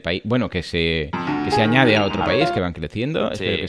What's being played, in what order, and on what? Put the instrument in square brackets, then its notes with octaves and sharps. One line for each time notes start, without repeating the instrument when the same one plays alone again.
[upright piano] F2
D2
G#4
D#3
D#2
F7
G#2
C#5
F4